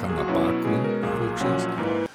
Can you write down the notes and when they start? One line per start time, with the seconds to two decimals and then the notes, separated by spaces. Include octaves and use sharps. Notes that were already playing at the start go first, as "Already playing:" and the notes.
Already playing: B1 A#3
0.09 G#4
0.18 F#4
0.28 B2 F#3 C#4 E4
0.38 F#4
0.65 B2 G#3 C#4 G#4
0.84 A#4
1.03 B1 A#2 A#3 G#4
1.22 G#4
1.40 A#1 A#2 F#3 C#4 F#5
1.78 G#2 E3 A#3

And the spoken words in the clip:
kanna bakgrunn Já. fólksins